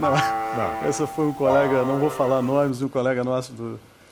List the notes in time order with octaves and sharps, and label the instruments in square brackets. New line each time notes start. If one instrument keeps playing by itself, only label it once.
[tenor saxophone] A2 [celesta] G5 [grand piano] C#6 F6
[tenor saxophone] C3 [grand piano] D#5 F5 A#5